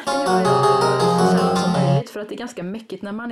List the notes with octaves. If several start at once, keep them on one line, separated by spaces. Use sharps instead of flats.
C#4 F4
F#3 F#4
C3 G#4
C3 G#4
G#3 A#4
F3 G#4
F#2 F#4
C4
F3 F4
C#3